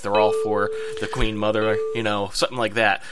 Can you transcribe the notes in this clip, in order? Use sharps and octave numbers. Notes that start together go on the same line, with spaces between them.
A4
A4